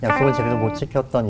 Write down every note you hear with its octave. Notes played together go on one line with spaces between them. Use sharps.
D4
C4
D4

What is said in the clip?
약속을 제대로 못 지켰던